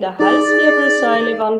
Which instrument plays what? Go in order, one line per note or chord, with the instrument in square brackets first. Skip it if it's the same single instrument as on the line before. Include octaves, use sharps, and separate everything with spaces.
[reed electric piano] D#4 G#4 [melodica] D5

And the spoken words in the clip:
der Halswirbelsäule, wenn